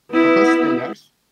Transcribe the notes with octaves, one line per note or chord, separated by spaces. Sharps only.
B3 E4